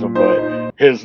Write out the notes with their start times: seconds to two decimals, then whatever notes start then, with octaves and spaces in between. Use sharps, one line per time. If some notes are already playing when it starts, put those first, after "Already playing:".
Already playing: A#2
0.15 D#4 C5
0.39 D#4